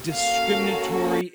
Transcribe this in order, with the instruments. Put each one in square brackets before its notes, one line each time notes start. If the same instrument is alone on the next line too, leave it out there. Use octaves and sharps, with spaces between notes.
[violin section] A#3 C#4 F#4 A4 F5